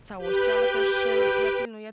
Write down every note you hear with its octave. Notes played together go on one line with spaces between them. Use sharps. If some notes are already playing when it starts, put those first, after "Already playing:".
G4 B4 G5